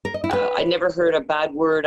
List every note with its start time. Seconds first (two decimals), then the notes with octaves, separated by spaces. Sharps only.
0.05 A#4
0.14 D#5
0.24 E4
0.33 B4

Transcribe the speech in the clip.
Uh, I never heard a bad word.